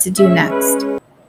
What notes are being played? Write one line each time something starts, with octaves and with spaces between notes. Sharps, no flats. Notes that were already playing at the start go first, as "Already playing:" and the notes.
G#3 C#4 E5
B4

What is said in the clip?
to do next.